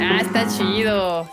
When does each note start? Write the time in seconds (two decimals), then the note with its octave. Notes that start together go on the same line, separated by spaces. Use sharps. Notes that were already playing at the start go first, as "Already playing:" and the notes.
Already playing: G#2 F4
0.10 F#3
0.35 G#2
0.60 G#2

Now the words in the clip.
Ah, está chido.